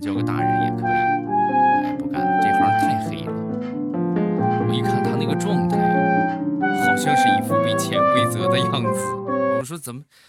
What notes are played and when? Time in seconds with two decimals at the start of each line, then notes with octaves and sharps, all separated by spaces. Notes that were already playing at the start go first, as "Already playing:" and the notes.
Already playing: D4
0.15 A#2
0.37 F#3 G5
0.60 A#3
0.82 F4 G5
1.05 D3
1.27 G3 G#5
1.49 C4
1.72 D4
1.94 C#3
2.16 F#3 G5
2.39 A3
2.60 A2
2.82 A2
3.06 E3
3.27 A3
3.49 B3
3.72 D3
3.94 F3
4.16 G#3
4.38 A#2 G5
4.60 A#2
4.83 G3 G5
5.05 A#3
5.28 F3 G5
5.50 F3
5.71 G#3 G5
5.94 C#4
6.16 D#4
6.38 D3
6.61 G3 F#5
6.83 B3
7.05 C4 G5
7.28 A2
7.50 E3 C#5
7.72 G3
7.94 C4 D5
8.17 A#2
8.39 F#3 C#5
8.62 A3
8.83 G3 C5
9.06 G3
9.27 C4 C#5